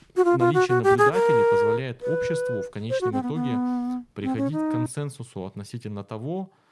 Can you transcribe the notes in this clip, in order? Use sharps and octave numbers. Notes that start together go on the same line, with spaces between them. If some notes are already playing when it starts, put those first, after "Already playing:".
F#4
F4
F4
F#4
F#4
G4
G#4
A#4
B4
C5
F#4
C4
B3
B3
C4
C#4
D#4